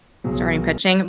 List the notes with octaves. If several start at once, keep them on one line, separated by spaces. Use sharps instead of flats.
B1 B2 F#3 G#4
A#4